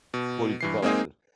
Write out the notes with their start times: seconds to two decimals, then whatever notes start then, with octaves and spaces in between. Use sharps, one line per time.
0.14 B2
0.61 G2 E3 C7
0.82 G#3 A#3 C4 D#4 G#4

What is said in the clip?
politikalardır.